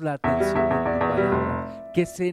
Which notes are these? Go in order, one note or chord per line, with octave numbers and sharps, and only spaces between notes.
E2 E5
G3
E2 E5
E2
E2 D5
E2
G3
F1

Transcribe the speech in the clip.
la atención en tu palabra, que se